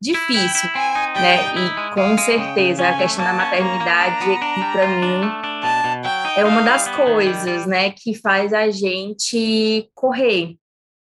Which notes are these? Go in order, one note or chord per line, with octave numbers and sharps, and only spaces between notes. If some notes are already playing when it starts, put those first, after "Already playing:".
E4
E4 G5
E4
C4 G#5
D#4
G3 G5
D#4
E4
G#3
G#3 F5
G#3
C#3 G5
C#3
C#4 G#5
A3
A#3 A5
C#4
A#3 A#5
A#3
D4 A#5
B3
D4
G3
F4
D4
A3
D4
B2 A5
B2
F#3 G5
D#4
D#4 F5
G3
B3
D#3
G3
G3